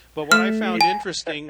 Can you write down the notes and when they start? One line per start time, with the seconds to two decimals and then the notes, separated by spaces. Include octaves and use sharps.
0.32 A3 F6
0.81 G#5